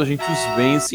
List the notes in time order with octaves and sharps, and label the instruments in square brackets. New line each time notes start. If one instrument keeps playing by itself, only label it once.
[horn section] F#4 E5 [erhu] A#5